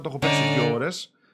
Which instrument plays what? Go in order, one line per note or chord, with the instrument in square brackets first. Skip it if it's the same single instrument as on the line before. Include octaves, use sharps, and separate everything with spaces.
[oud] D3 [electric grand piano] C#4 [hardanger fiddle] D#4 D5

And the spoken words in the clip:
Το έχω παίξει δύο ώρες.